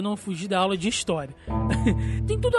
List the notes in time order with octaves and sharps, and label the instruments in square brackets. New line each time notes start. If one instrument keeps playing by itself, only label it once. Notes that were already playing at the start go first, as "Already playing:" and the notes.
[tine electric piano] C#2 A2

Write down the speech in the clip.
não fugir da aula de história. Tem tudo